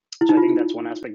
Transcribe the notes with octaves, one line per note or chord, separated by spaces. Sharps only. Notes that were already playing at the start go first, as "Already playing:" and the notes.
E4
D#4
F4